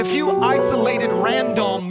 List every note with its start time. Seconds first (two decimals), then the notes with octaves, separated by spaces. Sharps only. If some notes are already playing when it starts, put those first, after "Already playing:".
Already playing: F#3 F#4
0.10 F#3 F#4
0.26 G4
0.37 B2
0.43 A4
0.52 C#5
0.59 F#3 B4
0.81 A3 B4
0.97 B4
1.02 A3 A4
1.18 G4
1.24 G3 A4
1.33 E5
1.41 D5
1.46 A2
1.57 B4